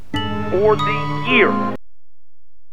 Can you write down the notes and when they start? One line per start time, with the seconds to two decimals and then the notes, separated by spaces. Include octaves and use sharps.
0.14 A1 G2 G#3 D4 A4 A5 B6 F#7
0.47 D3 C#6
0.79 B5 D#6
1.27 A#2 G#3 C4 F4 G#4 F#7